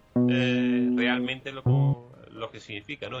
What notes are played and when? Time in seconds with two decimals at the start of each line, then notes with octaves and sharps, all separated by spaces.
0.16 B2
1.66 B2
1.73 C#3